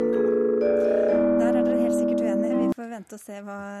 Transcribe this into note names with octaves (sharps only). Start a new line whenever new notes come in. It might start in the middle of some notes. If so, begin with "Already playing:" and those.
Already playing: A#3 D4 F4 A4 B4
G#4
D5
D#5
G#3 B3 E4 D5
G3 C4 E4